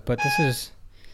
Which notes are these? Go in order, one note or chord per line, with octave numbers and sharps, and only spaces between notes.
G#5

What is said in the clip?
But this is,